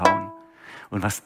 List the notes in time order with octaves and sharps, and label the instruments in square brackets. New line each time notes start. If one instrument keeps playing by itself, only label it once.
[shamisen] E4